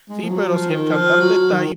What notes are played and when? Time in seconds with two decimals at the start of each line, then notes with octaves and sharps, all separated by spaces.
0.09 G#3
0.22 F3
0.28 F#3
0.50 F3
0.69 D#3
0.90 F3
1.20 F#3
1.51 D#3